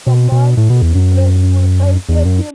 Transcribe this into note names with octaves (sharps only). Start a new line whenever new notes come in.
B2
B2
A2
B2
E2
F#2
E2
F#2